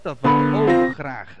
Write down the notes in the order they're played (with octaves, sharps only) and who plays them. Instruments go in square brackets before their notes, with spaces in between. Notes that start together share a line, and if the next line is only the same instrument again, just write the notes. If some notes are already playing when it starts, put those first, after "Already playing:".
[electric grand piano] D3 B3 [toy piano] A#4 F5 B5
[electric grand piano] C4 A#6 [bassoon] F4